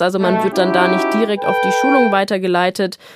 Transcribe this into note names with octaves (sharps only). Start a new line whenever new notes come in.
B1 B2 G#3 A3
C#4 D#4 E4 F#4 G4
A4 B4 G5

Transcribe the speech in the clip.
Also man wird dann da nicht direkt auf die Schulung weitergeleitet,